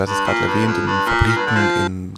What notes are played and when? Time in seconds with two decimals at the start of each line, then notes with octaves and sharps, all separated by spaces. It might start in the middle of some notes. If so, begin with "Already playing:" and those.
0.06 G2
0.26 A#2
0.46 G2
0.66 F2
0.86 G2
1.06 A#2
1.25 A#2
1.36 G2
1.46 D3
1.55 F3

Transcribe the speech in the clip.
hast es gerade erwähnt, in Fabriken, in